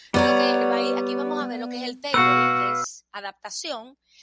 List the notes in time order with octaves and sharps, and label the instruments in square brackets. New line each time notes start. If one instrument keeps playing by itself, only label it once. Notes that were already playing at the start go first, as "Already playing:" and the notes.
[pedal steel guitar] G3 C#5 [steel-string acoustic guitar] B3 D5 A#5
[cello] B2 F#4 [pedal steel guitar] B4 F5 [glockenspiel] E6